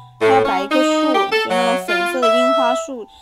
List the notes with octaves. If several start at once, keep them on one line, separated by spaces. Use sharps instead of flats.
A2
C#4
D#4
G4
A4
F#3
F4
E5